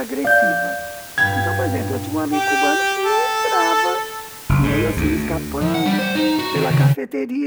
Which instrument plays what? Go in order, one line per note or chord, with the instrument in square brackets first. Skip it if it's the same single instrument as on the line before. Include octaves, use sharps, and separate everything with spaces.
[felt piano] D5 [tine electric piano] F5 G6
[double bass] G2 A#2 [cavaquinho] F5 G5 B5 [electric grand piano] G#6
[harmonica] G4
A4
[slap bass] F#1
G#2
D2
[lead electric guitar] F3
F#5
G3
C5
D#4
F#4
D#3
C#3